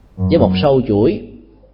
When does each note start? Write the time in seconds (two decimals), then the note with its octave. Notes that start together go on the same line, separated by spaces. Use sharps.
0.18 F#2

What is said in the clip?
với một sâu chuỗi